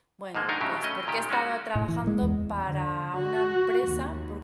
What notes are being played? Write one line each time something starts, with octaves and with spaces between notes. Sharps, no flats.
G#2 F3 G#3 A#3
D#3 D4 D#4 A#4
A2 C#3 F#3 G4
A3 C#4 D#5
A#2 D#3 G4
G#3 C#4 D#4 F#4
A2
E3
G#3
E2
D3
F#4
D#2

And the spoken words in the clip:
Bueno, pues porque he estado trabajando para una empresa por